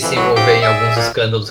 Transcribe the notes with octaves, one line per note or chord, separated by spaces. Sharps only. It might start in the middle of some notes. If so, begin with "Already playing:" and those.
F2 E3
A2 D#3 E3 F#3
D3 E3 C4 F4 G4
G#4 D5 E5
A#2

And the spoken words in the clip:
se envolver em alguns escândalos